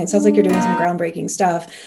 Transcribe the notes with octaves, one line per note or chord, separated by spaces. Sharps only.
D4
A#3 B3 D#4 F4